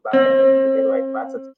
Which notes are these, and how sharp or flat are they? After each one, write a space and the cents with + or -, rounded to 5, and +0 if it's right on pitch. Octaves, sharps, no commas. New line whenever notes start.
C4 +40